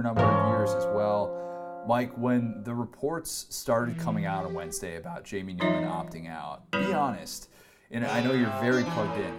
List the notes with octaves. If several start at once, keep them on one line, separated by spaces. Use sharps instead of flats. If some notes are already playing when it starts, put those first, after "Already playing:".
G#2 E3 F3 C#4 A#4
E3
G4
E3 F#3 D#4 F4 D#5 E5
G3 B3 E4 B4 B5
C#3 B3
C3
D4
E3
A2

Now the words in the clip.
a number of years as well. Mike, when the reports started coming out on Wednesday about Jamie Newman opting out, be honest, and I know you're very plugged in.